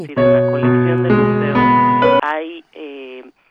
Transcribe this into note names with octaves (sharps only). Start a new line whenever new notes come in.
B2 C#5
B2
G#3
B3
C#4 B4